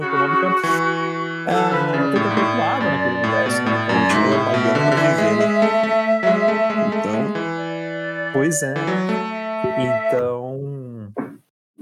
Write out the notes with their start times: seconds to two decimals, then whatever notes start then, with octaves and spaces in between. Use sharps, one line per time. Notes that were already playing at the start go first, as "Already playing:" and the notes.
Already playing: C#3 F#4
0.63 E3
1.50 E3 A4
1.71 D3 B4
1.93 C#3 D5
2.16 A2 D5
2.31 G#2
2.37 A2
2.80 F#2
3.24 A2
3.46 B2
3.66 A2
3.89 F#2
3.98 D5
4.10 G#2 E5
4.32 A2
4.54 B2
4.75 D3
4.92 D3
4.97 E3
5.18 G#3
5.40 G#3
5.62 A3
5.83 A3
6.23 F#3
6.27 G#3
6.48 A3
6.70 G#3
6.92 A3
7.13 G#3
7.35 E3
7.57 D5
8.76 E3
8.87 F#3
9.09 A3
9.30 E5